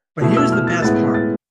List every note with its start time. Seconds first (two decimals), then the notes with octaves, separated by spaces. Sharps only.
0.21 B2 A3 E4
0.37 E6
0.52 F6
0.67 A6
0.82 A2 G#3 B3 E4 A6
1.14 A6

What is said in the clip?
But here's the best part.